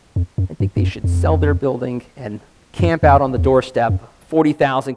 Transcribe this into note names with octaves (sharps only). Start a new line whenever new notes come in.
F2
F#2
G2
G2
F#2
F2
F#2
E2
F2
E2
F#2